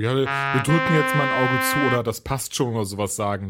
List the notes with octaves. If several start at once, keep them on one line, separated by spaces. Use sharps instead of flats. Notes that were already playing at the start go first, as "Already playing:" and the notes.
C#3
C4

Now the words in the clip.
ja, wir drücken jetzt mal ein Auge zu oder das passt schon oder sowas sagen.